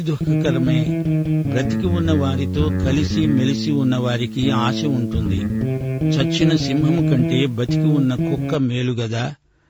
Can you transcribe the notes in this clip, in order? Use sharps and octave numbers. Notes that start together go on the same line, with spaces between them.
E3
D#3
E3
D#3
E3
D#3
D#3
C#3
A2
F#2
F#2
E2
F#2
E2
F#2
G#2
A2
A2
E2
F#2
G#2
A2
C3
C3
D#3
E3
D#3
C#3
C#3
D#3
E3
D#3
E3
C#3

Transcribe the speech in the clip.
దుఃఖకరమే. బ్రతికి ఉన్న వారితో కలిసి మెలిసి ఉన్న వారికి ఆశ ఉంటుంది. చచ్చిన సింహము కంటే బతికి ఉన్న కుక్క మేలుగదా